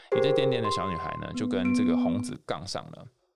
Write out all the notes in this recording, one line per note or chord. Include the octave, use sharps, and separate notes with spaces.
G4 G#4 A#4 C5
C6
B3
B3 D7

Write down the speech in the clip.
一这电电的小女孩呢，就跟这个红子杠上了。